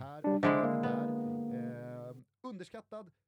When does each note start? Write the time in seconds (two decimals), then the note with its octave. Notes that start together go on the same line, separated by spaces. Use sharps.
0.24 G3 D4
0.43 D3 G#3 E4 C5 E5 D6
0.63 A#3
0.83 B3